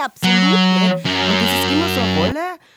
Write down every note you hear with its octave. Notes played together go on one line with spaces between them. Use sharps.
F#3
F#2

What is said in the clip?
absolut nicht. Und das ist immer so eine Rolle,